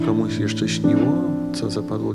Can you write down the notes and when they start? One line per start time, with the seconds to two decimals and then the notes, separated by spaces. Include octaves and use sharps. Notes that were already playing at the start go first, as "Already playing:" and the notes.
Already playing: E3 D4 E4
0.12 A2
0.37 A2
0.61 E3
0.84 F3 C4 D4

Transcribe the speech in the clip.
komuś jeszcze śniło, co zapadło